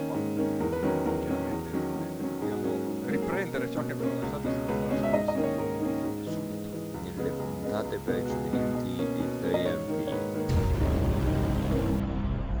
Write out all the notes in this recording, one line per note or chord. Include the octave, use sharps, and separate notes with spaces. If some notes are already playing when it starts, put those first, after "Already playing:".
Already playing: D#3 A#3 C#4
G#2
D#3 A#3 C#4
E2 A#4
B4
D#3 F#3 C#4 A#4
E2 A#4
D#3 F#3 C#4
E2
D#3 F#3 C#4
E2
D#3 F#3 C#4
G#2 G#4
F#4
F#3 A#3 C#4 G#4
G#2
F#3 A#3 C#4
G#4
B2 A#4
A#3 C#4
B2
A#3 C#4
C#2
B2 G#3 C#4
C#2 B4
B2 G#3 C#4
E5
G#2 D#5
D#5
D#3 A#3 C#4
C#5
G#2 A#4
D#3 A#3 C#4
G#2
E3 G#3
G#2
E3 G#3
C#2
C#3 G#3 B3
C#2 G#4
C#3 G#3 B3
C#2
B2 G#3 B3
F#4
C#2 G#4
B2 G#3 B3
B2
A#3 C#4
B2
A#3 C#4
D#5
G#2 C#5
D#3 A#3
C#5
G#2 B4
D#3 A#3
F#2 A#4
D#3 G#3 C#4
F#2
D#3 G#3 C#4
G#2
E3 A#3 C#4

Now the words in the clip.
qua chiaramente eh, dobbiamo riprendere ciò che abbiamo lasciato settimana scorsa subito. Nelle puntate precedenti di 3MP